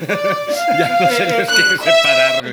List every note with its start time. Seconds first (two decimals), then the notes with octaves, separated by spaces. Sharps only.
0.12 D5
0.58 F5
1.49 F#6
1.82 E5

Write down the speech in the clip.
ya no se les quiere separar, güey.